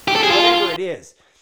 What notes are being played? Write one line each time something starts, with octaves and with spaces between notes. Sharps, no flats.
G4
A4
G#4
F4